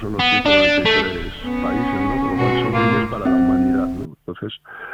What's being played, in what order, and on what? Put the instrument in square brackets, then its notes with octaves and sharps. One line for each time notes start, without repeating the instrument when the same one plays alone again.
[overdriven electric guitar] B3
D4
A3
[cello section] B3 [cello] C#4
[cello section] B2 G#3 F#4
[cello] A2 [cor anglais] A#3 [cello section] F4
[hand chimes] C4 E5